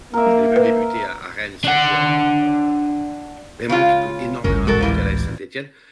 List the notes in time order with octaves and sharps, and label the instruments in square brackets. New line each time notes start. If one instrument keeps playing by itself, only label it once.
[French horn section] A#3 [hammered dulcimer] A#4 E5
[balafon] B4
[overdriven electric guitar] D4 F#5
[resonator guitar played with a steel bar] C#3 G#3 F4
[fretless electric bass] G1 C#2 G2 [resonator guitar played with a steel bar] C#4 A#4
[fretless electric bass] D1 A1 G#3 [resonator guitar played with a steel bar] F#4 A4 A#4
[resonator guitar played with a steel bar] A#2 E3 G3